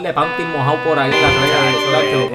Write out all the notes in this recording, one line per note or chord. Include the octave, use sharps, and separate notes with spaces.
B3
D4 G4 C6